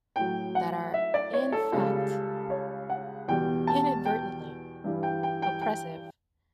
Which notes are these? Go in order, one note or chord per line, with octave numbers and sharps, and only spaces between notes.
A2 F#3 G5
F#5
E5
D5
C#5
A4
C#2 C#3 G3
C#5
F#5
E2 B2 G3 G5
A5
G5
G2 E3 G3
G5
G5
G5
G5